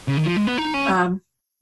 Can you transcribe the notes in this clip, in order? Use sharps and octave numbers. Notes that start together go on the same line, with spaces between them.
C#3
D#3
F3
G#3
B3
D#4
C#4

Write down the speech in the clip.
Um,